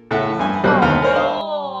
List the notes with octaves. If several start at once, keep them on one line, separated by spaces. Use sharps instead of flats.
A2 C#3 A4 E5 F#5
G2 G#5
B1 G3 A#3 C5 F#6
D#2 D3 B3 F6
A#4 C5 C#5
D4 C5 F5 C6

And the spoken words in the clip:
Oh.